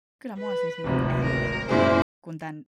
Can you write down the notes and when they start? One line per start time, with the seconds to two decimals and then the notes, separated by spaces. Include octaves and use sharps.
0.38 B4
0.84 D1 G#1 C3 F3
1.23 A#4
1.69 F#2 A#2 E4 G#4 C5